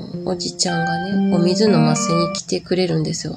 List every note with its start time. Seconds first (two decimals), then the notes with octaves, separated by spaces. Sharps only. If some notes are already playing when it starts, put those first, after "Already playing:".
0.14 F3
0.68 G5
1.12 G3
1.67 A#3
1.96 D5